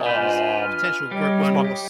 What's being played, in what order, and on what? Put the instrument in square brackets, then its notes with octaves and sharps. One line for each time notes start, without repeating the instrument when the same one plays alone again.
[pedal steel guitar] D4 B4 G5 [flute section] F4 D#5 G#5
[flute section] F6
[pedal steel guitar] G3 G4 [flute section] C#5 D#5 G5
[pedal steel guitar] G4